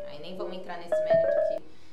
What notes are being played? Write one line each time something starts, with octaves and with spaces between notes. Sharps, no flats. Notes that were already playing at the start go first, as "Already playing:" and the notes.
Already playing: D5
F4 G#4 C5
D#5
E5
C#5
D5
D#5